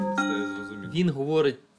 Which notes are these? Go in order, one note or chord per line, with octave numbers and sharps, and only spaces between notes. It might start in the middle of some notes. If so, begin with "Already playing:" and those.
Already playing: G3
D4 F6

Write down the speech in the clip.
стає зрозуміло. Він говорить